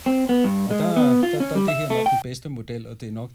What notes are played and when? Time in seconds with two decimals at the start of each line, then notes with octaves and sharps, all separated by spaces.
0.06 C4
0.29 B3
0.44 G2
0.71 G#3
0.96 B3
1.23 F4
1.40 C#4
1.55 G3
1.68 E5
1.90 A3
2.06 G5